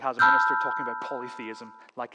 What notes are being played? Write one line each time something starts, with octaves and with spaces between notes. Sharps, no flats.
A5 B5 E6 F6 G6